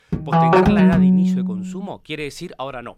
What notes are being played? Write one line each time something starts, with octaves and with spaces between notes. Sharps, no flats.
D#3
E3
F#3
G#3
F#3
F#3